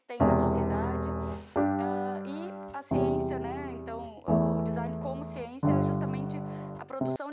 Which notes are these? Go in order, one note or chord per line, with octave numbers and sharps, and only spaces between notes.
E1 E2 C3
G2 G3 D4 G4
E2 C3 G3
E2 E3 A3 E4
G1 G2 D3
C3